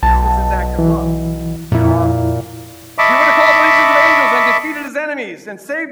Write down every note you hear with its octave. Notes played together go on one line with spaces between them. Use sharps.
B1 A5
E3
F2 A#2 E4
D#5 E5 A5 B5 C#6 D6